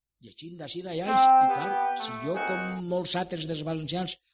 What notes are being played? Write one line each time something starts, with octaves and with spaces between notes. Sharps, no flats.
C4
B3 G4
A3
A#3 C4 D#4 F#4 G#4 A4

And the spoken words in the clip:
llegint d'ací d'allà, i, i clar, si jo, com molts altres dels valencians,